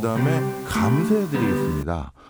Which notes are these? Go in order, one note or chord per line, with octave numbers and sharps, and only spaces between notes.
C3 G3 C4 G4
D3 A3 E4 G4
D3 G3 B3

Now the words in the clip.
다음에 감세해드리겠습니다.